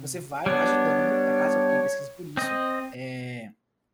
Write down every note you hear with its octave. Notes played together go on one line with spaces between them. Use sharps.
G3 B3 D4 C#5
C4 D#5